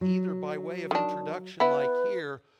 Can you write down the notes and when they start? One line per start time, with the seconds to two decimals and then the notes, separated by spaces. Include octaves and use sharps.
0.01 F#3
0.91 D#3 D4
1.60 B3 E4 B4